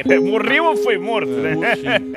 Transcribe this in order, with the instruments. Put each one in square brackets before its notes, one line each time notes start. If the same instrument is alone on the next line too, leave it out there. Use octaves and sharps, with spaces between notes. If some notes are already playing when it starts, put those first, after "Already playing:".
[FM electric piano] C4 G#4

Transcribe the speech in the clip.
É, morreu ou foi morto, né? China.